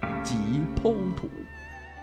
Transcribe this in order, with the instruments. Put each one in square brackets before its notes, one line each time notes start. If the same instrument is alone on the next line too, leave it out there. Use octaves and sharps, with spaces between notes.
[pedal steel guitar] C#3 A3 A#3 G4 F5